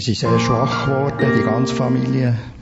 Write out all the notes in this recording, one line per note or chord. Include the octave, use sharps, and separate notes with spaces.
A#2 F3 A#3 C6
D6
F6
C3 A#3 A#6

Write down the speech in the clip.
sind sehr schwach geworden, die ganze Familie.